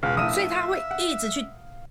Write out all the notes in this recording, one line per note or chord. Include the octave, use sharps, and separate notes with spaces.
E1 C#2 B4 F5
A#1 A2 E5 D#6 D#7
F#5